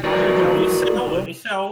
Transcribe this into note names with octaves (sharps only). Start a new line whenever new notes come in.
E4 F#4 A#4 B4 D5